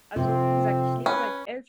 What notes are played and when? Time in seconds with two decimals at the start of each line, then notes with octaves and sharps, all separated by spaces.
0.16 F2 C3 C4
1.06 C#4 B4